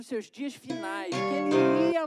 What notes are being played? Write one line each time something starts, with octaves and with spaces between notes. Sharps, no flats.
E4
D#2 G3 C#5 C#6
C3 D#3 E4 C5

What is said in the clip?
os seus dias finais, que ele ia